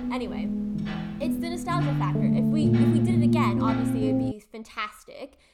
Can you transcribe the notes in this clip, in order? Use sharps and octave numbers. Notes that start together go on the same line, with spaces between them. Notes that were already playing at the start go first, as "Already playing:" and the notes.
Already playing: B3
G#3
E3
B3
D3
A3
A#2
A#2
C4
C4